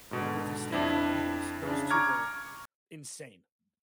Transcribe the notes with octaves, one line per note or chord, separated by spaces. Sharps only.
G#2 B2 D3
F2 D4 E4
C#3 D4
A#5 C#6 D6 F6 G#6